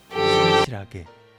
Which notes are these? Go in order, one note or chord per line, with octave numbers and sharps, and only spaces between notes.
F#2 D3 F3 G4 A4